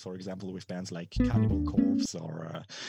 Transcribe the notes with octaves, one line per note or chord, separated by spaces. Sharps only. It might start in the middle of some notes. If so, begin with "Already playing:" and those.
A1 B3
A2 A3
D#2 G3 D4
A3 B3 C#4